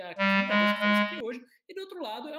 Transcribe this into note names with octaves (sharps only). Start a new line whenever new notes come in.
G3
G#3
G#3